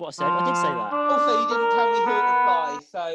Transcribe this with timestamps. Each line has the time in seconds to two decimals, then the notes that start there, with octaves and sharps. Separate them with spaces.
0.19 F3
0.92 D4
1.51 A#4
2.06 B3